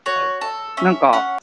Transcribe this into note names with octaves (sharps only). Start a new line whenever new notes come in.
F#4 C#5
A4
C#4 E5
C#4 F#5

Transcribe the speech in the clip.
はいはい。なんか、